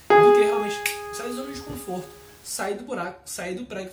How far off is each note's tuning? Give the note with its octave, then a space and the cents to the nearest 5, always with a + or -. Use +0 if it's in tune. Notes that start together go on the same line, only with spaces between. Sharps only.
G#4 -15